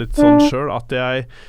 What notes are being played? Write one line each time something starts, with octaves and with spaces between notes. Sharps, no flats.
D4